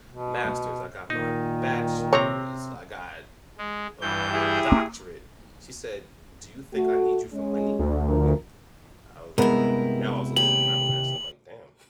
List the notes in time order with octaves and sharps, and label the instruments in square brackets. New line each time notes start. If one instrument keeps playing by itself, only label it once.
[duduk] B2
[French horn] A#2 [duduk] D#3 [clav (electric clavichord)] D#4
[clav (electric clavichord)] C3 C4 A#5 [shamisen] C#5
[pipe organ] G#3
G2 E3 G6
[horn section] E4 G4 G#4
[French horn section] A3 F#4
G#3 C#4
[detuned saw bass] D2
[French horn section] D3 F3 A#4
[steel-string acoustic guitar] G2 A#4 [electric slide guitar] C3 E4 [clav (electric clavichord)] G#3 B3 B4
[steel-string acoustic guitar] D#2 G4 [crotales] F#7